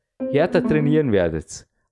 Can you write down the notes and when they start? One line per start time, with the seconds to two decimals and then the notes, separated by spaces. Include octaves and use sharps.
0.20 C4
0.49 B3
0.64 A3
0.79 B3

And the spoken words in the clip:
härter trainieren werdet,